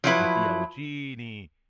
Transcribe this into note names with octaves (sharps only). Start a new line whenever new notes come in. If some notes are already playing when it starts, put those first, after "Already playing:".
F3 F#3 E4 B4